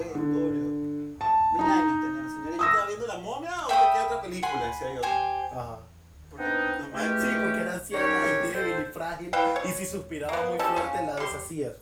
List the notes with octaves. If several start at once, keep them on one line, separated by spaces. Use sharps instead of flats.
D3
A5
D#4 A#5
D#6 E6 A#6
E5 G5 B5 D#6
F#5 G#5 B5 C6
G4 C5 G#5
B3 C4 D4 D#4
E3 G#3 A3 C#4 G4
D#3 C#4 D#4 G4 C#5
F2 A4 C5
E3 B4 F5 G5
C#5
A#3 B3
G3 C#4 A4
C#4 F4
G3 C6